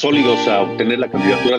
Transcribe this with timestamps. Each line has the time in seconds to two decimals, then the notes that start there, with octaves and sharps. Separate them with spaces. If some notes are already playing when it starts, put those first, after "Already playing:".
0.12 A#2 D4 G4 D5
1.13 C2 C3 G4 A#4 D5 G#5
1.27 C3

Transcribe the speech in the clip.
sólidos a obtener la candidatura